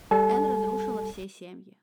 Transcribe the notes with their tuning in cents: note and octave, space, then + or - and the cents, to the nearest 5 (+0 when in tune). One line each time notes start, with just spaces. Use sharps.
G3 +0 A4 +0 G#5 +45